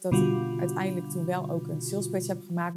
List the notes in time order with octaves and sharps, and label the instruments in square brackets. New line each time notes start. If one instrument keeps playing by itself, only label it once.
[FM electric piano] B2 D3 G3 F4 F#4